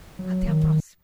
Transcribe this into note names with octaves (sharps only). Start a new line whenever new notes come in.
F#3
D#3